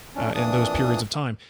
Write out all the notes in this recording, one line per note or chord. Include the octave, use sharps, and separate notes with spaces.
F2 A2 C#4 D4
F2 A#2 E3 D4 D#6